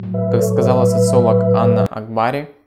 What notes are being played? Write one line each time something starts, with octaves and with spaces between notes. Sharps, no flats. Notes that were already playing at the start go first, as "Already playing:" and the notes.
Already playing: A2 F#3
B4 E5
A4 C#5
B4 E5